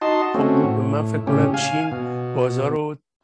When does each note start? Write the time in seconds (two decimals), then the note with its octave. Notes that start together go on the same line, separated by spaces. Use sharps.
0.02 D#4 F#4 D#5 A5 C6
0.34 A3 C4 C#4 F#4
0.64 A2
1.27 A2 C#3 C#4 G4
1.54 F5 G#5
1.92 B2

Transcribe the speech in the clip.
خب من فکر کنم چین بازار رو